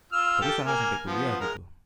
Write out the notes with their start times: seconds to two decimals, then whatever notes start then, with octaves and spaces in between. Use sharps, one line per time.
0.13 F4 E6 F6
0.41 G4 A4
0.66 A#3 G#5 F6
1.06 F3 B3
1.40 G#3 A#4